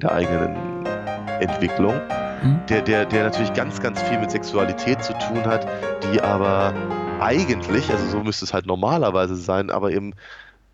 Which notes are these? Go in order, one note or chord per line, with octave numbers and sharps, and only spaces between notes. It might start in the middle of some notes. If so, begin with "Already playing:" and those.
C5 D#5
C3 C#5 F5
F3
G#2 C5 D#5
D#5 G5
G#2
C#5 F5
G3 D#5 G5
C#5 F5
A#3
C5 D#5
C2 D#5 G5
C2
C3 D#5 G5
D#5 G5
F3
C#5 F5
G2 D#5 G5
G2
F3 C#5 F5
G#3
A#3 C#5 F5
C#5 F5
A#1
C#5 F5
G#5
G#2 D#5 G5
C#5 F5
G3 C#5 F5
C5 D#5
G#3 A#4 C#5
A#4 C#5
G1 D#5
A#4 C#5
G2 A#4 C#5
G#4 C5
F3 A#4
G#4
F2
F2
D#3 A#4
G#4 C5
A#3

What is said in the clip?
der eigenen Entwicklung. Mhm. Der, der, der natürlich ganz, ganz viel mit Sexualität zu tun hat, die aber eigentlich, also so müsste es halt normalerweise sein, aber eben